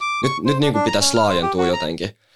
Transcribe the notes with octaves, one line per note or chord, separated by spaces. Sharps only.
D6
C#6
C5
D4
D4
A#5
C#4
F6
C5
G4
F#4
A#5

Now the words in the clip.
nyt, nyt niin kuin pitäisi laajentua jotenkin.